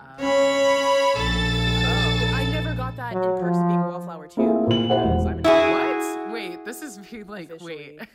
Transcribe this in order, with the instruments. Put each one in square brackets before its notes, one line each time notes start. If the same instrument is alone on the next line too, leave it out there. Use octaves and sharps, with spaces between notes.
[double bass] C#4 [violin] C#5 B5
[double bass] A#1 [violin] A4 A6
[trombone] F#3
F3
[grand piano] A#3 C4 E4 F4 G#4 A4
A#2 F#7
E4 G4 C5 F#5
E1
[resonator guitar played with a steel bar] E4 F#4 G#4